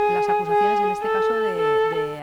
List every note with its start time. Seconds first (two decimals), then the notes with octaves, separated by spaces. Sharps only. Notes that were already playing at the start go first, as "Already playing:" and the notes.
Already playing: G#4
0.48 G#4
1.03 A4
1.57 A4